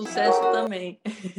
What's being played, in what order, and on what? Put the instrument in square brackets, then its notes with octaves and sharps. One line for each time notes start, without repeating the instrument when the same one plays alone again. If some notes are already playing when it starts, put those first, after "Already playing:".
[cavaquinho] E4
F#4
[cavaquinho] G4 [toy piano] A#4 C#5 F#5 A#5 C#6
[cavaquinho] F#4